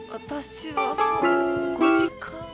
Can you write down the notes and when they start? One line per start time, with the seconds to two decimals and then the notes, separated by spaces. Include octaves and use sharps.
0.77 G4 A4 D6
0.98 G#4 A4 D6
1.22 C#4 F4 E5 F6
1.81 E4 G4 C#6 E6 F6